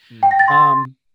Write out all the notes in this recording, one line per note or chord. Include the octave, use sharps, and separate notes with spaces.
G5
A#6
A6
C6